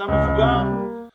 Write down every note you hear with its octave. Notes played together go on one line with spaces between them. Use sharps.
C#2
C#2
C3
G3
A#3